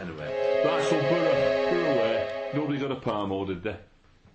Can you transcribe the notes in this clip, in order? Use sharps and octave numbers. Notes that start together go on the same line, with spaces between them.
C4 G#4 C5 C#5 D#5 E5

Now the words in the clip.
Anyway. Right, so Borough, Borough away. Nobody got a Parmo, did they?